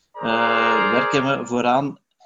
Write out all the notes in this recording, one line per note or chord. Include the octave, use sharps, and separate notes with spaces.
G#4 A#4 C5 D5 A#5